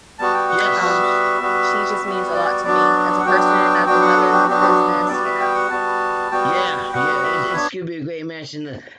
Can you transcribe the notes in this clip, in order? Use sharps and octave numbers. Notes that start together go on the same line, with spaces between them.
G3 B3 F#4 A5
G5
F#5
E5
G3 B3 F#4
G3 B3 F#4
G3 B3 F#4
D5
F#3 B3 D4 F#4 D5
F#5
F#3 B3 D4 F#4 G5
F#3 B3 D4 F#4 G5
F#5
A4
G4
F#3 B3 D4 F#4 G4
G4
F#4
G3 B3 F#4 D5
E5
G5
F#5
G3 B3 F#4 A5
G3 B3 F#4 G5
G5
G3 B3 F#4 F#5
F#5
E5
B4
B3 D4 C#5